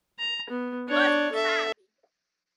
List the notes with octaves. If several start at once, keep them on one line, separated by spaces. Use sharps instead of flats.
A#5
B3
D4 C#5
A4 E5